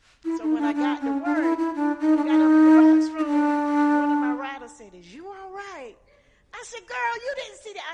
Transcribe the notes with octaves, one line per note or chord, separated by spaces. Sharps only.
E4
D#4
D4
D4
C#4
D4
D#4
E4
E4
D4
D#4
D4
D#4
D#4
D4